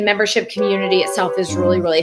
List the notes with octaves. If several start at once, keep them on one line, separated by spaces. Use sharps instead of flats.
G4 B4 C#5
G2 C#4 D#4 C5